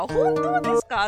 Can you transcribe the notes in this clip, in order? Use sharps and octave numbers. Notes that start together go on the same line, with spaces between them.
D#3
D4
A#3